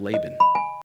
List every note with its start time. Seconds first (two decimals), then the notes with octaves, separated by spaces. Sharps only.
0.14 D#5
0.40 B5
0.55 G#5